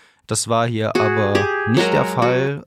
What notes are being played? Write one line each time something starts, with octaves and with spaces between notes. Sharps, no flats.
F#4 G#4
G4 G#4
F#3 G#3 F#4 A#4
F#4